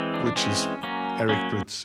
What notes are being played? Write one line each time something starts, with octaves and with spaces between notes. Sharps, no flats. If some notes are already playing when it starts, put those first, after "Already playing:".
Already playing: E3 G#3 C4
D4
D4
E3 G#3 C4 C#4
F#3 A#3 C#4
F#3 A#3 C#4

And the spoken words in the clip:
which is Eric Prydz